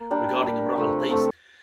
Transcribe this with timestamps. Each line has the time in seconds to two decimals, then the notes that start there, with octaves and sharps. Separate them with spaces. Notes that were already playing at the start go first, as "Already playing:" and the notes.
Already playing: A#3
0.11 G3 D4 G4 A#4
0.43 G3 D4 G4 A#4
0.76 C3 F3 A3 C4
1.09 C3 F3 A3 C4